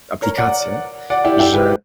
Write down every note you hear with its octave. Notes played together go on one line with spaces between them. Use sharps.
A#4 C#5
D5 F#5
D5 F#5
E4 G4
E4 G4
G4 B4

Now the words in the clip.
aplikacje, że